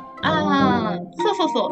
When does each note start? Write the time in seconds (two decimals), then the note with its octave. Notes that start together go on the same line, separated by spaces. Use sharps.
0.23 G2 D#3 F3
0.41 G3
0.59 G2 D#3 G3
0.78 F3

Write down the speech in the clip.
そう。